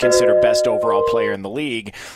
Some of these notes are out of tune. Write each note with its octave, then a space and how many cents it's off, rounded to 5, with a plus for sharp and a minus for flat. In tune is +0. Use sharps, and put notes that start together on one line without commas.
F#4 -15 C5 -45 D#5 -30
A#4 +0 C6 +0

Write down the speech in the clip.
consider best overall player in the league.